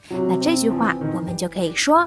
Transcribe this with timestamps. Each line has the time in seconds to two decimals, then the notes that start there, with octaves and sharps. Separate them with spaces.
0.10 C3 F#3
0.41 C4
0.71 E3 F3
1.01 D#3 E3